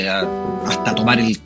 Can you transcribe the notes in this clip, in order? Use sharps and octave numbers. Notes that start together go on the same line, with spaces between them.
G3 B3
F#3
F#3
G3 E4
A3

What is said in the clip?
uh, hasta tomar el